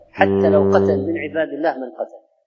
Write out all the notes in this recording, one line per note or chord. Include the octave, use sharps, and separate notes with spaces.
G2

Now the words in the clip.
حتى لو قتل من عباد الله من قتل.